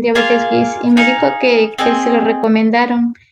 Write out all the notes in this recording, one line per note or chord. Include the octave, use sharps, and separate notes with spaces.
A#3 F4 G#4 F5
D#4 G#4 F5
C4 G#4 D#5